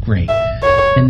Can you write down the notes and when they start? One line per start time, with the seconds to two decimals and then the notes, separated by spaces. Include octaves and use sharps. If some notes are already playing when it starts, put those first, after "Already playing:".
0.29 E5
0.63 C#5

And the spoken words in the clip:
great, and